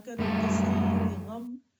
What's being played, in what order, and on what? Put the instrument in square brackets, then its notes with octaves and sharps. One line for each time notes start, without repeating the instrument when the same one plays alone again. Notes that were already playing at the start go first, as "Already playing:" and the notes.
[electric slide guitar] F#2 G3 A3 A4